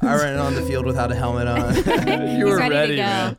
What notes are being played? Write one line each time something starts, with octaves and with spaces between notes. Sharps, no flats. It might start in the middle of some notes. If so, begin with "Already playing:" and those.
E2 C4 B4
C#3 B3 D#4 F#5